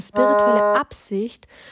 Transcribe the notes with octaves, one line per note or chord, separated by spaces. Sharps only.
G#3